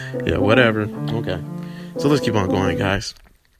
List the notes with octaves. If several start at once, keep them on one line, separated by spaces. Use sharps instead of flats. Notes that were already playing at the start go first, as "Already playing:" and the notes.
Already playing: C3
B3
C4
B3
A3
A3
D3
F3
E3 B3
B3
D3 C4
B3